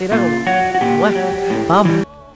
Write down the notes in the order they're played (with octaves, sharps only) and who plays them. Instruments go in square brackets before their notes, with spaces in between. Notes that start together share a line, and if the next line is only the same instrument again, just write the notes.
[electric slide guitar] A#2 F4
F#3 F#4
F#4
A#2 G4
F#3
A2
E3 G3